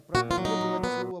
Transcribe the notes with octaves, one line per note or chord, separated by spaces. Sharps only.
A#2 F#4
F4
F#3
D#4
A#2
B3